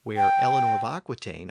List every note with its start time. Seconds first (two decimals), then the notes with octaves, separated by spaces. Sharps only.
0.17 G5